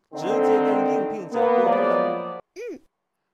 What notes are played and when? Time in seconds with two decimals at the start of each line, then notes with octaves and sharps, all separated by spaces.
0.14 D3 D#3 C4
1.33 A#3 B3
1.65 F3 F#3 G#3 A#3 B3 D5